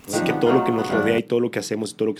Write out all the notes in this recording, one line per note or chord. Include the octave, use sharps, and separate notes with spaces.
D#3 F3 D4 G4
B3
F#3 A3 D#4 F4
B3
G2 E3 D4